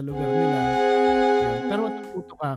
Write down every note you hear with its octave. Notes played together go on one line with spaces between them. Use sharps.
C4 G#4 F#5